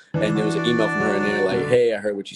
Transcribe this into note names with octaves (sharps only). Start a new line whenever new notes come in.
E3 D4
F#4
D5
D4
F#3 F#4
D5
F#3
D4
B2
D3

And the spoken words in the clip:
and there was an email from her and they're like hey i heard what you